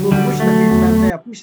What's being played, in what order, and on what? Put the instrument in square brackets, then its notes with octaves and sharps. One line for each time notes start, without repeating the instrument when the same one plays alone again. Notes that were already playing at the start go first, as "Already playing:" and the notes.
Already playing: [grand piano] D3 F#3
[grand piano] D3 [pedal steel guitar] G3
[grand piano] F#3 [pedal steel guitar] A3
[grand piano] E2